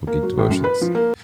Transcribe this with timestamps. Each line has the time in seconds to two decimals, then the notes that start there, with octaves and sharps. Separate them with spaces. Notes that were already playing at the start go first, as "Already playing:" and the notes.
0.07 A#3
0.23 F#3
0.38 A2
0.50 F#2
0.64 B4
0.81 F3
0.95 A#3